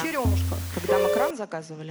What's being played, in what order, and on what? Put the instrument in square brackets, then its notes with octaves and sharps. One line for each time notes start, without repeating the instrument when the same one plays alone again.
[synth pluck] F2
[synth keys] G#4 C5 [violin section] D5